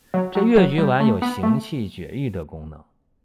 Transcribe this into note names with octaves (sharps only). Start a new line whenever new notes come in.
F#3
F#3
F#3
G3
A3
B3
A3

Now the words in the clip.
这越橘丸有行气绝郁的功能，